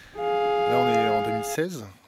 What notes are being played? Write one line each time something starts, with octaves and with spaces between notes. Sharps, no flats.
G#4 F5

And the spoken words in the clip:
Là, on est en 2016.